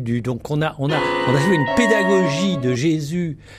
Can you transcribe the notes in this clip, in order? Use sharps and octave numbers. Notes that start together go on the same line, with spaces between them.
C4 F4 G#4 B4 A#5
C#4 E5